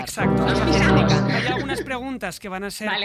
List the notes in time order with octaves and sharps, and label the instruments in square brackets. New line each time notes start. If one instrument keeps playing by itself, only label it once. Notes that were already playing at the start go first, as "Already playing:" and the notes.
[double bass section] C2 B2 D#3 G3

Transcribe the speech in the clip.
Exacto. Os vamos a pisamos. indicando. Hay algunas preguntas que van a ser Vale.